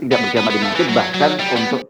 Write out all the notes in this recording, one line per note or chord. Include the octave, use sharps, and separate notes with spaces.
B3
B3
B3
A3
E3
F#3
F#3
G3
B3